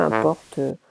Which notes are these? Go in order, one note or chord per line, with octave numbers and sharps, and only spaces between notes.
A2